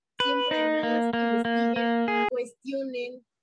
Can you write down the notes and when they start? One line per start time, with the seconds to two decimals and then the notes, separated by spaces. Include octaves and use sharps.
0.20 B4
0.51 D#4
0.83 A#3
1.13 A#3
1.45 A#3
1.76 A#3
2.08 G#4